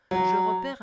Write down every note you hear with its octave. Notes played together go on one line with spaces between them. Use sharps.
F#3